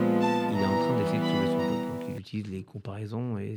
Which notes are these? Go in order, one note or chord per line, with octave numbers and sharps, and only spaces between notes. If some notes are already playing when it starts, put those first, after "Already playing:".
Already playing: A#2 F3 G#3 B3
A5
E3 G3 B3 A#5
B5
A#5